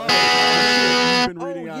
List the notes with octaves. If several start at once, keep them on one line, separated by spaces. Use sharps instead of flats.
B3 G#4